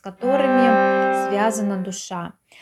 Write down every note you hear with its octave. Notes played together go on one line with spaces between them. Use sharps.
G3 C4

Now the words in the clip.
которыми связана душа.